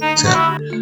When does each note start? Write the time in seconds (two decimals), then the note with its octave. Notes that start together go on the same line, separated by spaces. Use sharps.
0.01 D#4
0.25 F#4
0.34 E4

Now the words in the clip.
O sea,